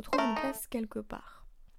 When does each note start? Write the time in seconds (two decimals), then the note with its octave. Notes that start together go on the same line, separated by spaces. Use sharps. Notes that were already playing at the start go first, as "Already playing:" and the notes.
0.13 C5
0.18 A3 A#4
0.36 D#4